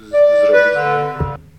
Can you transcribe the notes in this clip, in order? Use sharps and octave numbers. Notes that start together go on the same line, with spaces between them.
D5
B4
D3
C#3